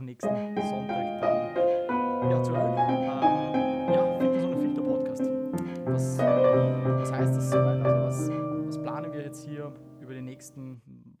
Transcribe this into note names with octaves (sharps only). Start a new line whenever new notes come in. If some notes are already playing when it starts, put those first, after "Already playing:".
G#3 D#5
G#3 G5
F4 G5
F4 D#5
F4 C5
B3 B4
B2 C5
F4 D#5
G#5
C4 G5
D#4 G#5
C4 G5
F3 C5
C4 C5
D3
C4
C4
F3
C3
B3 D#5
D5
C5
D5
C3
C3
C3
C3 D5
C3 D5
D#3
D#3